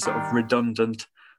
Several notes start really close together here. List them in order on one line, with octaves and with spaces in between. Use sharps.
G3 D#3 D4